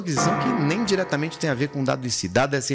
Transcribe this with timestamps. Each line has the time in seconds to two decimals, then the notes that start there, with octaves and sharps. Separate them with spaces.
0.17 C#2 D3 F3 G#3 F5 D6